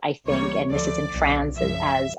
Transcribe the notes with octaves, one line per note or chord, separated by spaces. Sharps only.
C#2 C3 E3 G3 A#3 C#5
D2 D3 F3 A3 D5
B1 A#2 F#3
F#2 C#3 F3 E5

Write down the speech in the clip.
I think, and this is in France as,